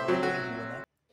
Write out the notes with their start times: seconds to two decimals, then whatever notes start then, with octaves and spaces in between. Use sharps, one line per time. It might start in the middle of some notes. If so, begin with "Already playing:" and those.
Already playing: A2 C5 E5
0.08 F#3 C4
0.23 F#4